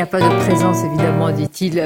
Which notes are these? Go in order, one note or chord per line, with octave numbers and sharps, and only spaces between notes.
A#2 F#3 A#3 B4
G4
D#4
E4
E4
A#2 G3 A#3